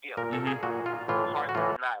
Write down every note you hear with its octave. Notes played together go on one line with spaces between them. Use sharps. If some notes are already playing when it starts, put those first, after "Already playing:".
A#2 A#4
A4
G#4
A#2 F#4
F4
A2 E3 F4
F#4
A2 E3 F4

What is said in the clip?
field. Mm-hmm. It's just hard to deny.